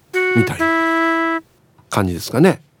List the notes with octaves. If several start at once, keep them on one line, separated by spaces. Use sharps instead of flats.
F#4
E4